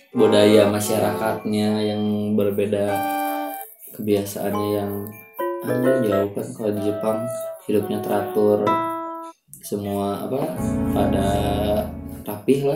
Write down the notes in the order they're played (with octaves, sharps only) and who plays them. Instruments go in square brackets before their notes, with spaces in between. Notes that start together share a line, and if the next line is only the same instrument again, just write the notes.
[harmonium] C4 D#4 G4 G#4 A#4 C5
F2 F#4 A4
[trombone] D4 [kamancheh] G5
[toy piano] A4 G#5 C6
F4 C#5 B5
D4 G#4 A4 B4 D#5
E4 F#4 A#4 C5 E5
D5 E5 E6
[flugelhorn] E5
F#4
[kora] E4
[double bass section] F#1 D#2 B2 A3 B3 C#4